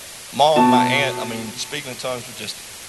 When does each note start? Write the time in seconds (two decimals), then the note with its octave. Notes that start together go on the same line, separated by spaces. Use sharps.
0.56 B2 A5